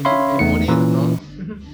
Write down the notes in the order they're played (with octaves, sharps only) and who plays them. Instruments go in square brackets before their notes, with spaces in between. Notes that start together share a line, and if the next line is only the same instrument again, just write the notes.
[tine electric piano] C#4 C#5 E5 F5 B5 C6
E2 A3 D#4 C#7
A#2 E3 C#4